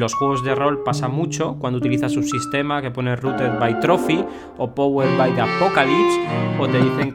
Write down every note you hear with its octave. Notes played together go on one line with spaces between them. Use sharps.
C#6
G#4
D3
D4
E6
G#3 A3 D#4 C#5 F5 F#5
A3 F4 F#4 F5
B3 C4 D4 F4 G4 A4
C#3 F3 G4
G4 A4
F4
A#2 D#3 F#3
C3 G4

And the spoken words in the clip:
los juegos de rol pasa mucho cuando utilizas un sistema que pone Rooted by Trophy o Powered by the Apocalypse o te dicen